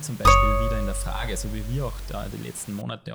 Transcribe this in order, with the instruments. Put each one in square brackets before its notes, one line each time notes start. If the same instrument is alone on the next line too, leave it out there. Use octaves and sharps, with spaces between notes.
[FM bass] F#1 [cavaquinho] C#5 D#6